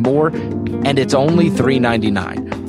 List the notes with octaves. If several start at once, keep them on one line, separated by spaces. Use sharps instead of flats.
D#2 C#3 F3
A#3
A#3
G#3
F2 C#3 F3 G3
C4
A#3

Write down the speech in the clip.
more. And it's only $3.99.